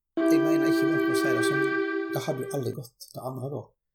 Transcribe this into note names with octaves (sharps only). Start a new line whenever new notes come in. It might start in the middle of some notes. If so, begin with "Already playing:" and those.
E4 G4